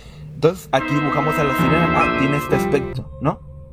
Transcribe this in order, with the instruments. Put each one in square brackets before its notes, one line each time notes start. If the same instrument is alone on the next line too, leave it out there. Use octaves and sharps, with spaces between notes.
[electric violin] B3 D#4 [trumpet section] C5 E5
[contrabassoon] A#1 [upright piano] E2
[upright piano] D6 E6 D#7
F3 G3